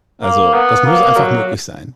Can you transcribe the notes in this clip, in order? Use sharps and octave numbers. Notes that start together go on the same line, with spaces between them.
A#3
B3
A#3
F#3